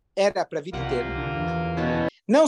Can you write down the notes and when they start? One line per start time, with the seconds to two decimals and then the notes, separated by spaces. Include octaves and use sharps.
0.73 C2 A#3 F4 G4 F#5
1.16 D3
1.35 E2
1.77 B2 B3 C#4 E4 C#5 A5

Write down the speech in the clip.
era para a vida inteira. Não